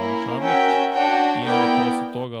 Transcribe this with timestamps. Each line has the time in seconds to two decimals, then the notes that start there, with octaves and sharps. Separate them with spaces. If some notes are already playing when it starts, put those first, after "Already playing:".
Already playing: A#3 C#4 E4 A#4
0.42 C#4 F#4 A#4 E5 G5
0.94 D4 F#4 C#5 G5
1.44 B3 E4 A#4 D5 G5